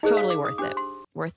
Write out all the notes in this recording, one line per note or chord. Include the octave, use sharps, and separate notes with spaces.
D#4 G#4 C5 D#5
F5
D6
D#6
D4 G4 C5 D6
C6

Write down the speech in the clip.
totally worth it, worth